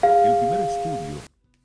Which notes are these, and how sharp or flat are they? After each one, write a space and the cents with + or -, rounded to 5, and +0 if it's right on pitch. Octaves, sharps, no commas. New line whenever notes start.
G#4 -35 F5 +0